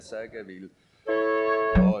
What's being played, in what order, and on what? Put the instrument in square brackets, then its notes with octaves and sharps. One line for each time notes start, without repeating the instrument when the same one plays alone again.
[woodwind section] E4 A4 C#5
[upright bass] F#3